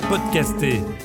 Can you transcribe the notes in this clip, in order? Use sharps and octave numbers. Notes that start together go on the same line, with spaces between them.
G#3 A3 C#4